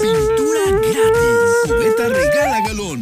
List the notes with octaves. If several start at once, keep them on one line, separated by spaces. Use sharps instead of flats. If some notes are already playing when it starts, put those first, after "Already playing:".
Already playing: A4
G4
A4
A4
A#4
A#4
A4
A#4
C5
D5
G5
A5